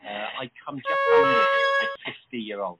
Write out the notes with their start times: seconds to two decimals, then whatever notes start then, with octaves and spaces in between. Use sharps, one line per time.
0.87 C#5
1.06 A#4
1.24 E6
1.53 G#6